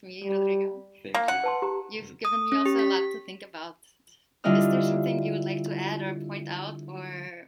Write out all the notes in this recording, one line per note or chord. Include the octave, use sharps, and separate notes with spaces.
G3
A#3
F#5
B4 A5 C6
G4 A#5
D#6
C#4
G4
B6
D3 G3 E4 F4 D#5 F6